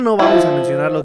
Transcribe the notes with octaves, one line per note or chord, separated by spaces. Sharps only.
F3 E4